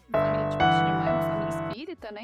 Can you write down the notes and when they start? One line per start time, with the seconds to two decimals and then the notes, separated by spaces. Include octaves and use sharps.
0.14 G1 E5
0.60 E3 F#5
1.07 E5